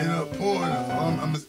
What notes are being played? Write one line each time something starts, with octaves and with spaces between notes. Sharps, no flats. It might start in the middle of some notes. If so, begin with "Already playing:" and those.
Already playing: D3 F#5
D3
C4
C4
G5
B2 F#5
C2 F#5
C2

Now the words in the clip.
In a porn, um, I'm his